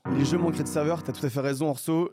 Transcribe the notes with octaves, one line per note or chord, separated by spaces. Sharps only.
F#2 D#3 F#3 B3